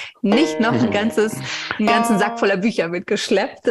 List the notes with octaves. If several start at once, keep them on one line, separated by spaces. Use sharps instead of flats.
D#3
A#3